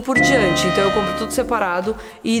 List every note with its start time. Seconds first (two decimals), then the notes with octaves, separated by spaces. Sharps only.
0.16 D2 F3 C4 D#5 F5 B6